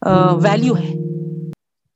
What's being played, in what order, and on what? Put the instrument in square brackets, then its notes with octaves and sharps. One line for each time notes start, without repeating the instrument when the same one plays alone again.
[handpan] D#3 F3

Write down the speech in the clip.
ویلو ہے۔